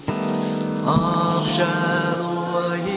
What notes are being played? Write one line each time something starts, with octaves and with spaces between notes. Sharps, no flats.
D#3 G3 A3 B3